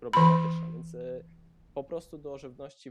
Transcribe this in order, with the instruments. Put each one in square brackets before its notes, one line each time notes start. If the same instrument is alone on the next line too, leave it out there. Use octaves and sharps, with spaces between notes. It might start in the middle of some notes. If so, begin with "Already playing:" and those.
[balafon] E3 B5